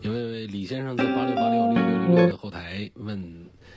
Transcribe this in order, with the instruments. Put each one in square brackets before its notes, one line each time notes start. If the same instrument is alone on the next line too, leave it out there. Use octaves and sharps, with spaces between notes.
[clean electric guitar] C4 C#4 G4
[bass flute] A#3 [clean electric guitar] F5
[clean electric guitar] F#3 C#4 F#4
[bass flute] F3
[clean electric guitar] A4 B4 C#5